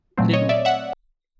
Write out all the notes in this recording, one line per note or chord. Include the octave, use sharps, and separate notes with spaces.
A#2 F#3 A3 C4
C#5 D#5
D5 E5
E5 F#5